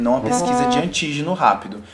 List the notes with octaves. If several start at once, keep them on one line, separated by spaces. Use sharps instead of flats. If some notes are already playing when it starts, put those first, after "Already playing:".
A2
B3
F3
B3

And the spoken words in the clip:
Não a pesquisa de antígeno rápido.